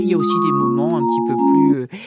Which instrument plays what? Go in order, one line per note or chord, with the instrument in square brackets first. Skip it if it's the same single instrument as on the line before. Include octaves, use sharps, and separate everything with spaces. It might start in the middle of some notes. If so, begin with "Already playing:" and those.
Already playing: [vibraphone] G#3 F4
D#6
C#6
D#6
C#6
A#3 F4
A#5
G#5
G#5
G#3 C#4 F4 A#5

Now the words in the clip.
Il y a aussi des moments un petit peu plus